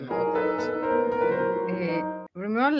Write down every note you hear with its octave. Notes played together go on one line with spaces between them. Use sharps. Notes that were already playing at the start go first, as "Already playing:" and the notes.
F#3 G#4 A#4
D#4
A4 B4
D#4
B3 A4 B4
D#4
A#4 C5
B3
B3 A#4
F#3 B4
A#4 C5
F#3
F#3
F#3
D#4